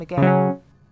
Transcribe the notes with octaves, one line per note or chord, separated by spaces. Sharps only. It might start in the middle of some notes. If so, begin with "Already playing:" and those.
C#3 F#3 C#4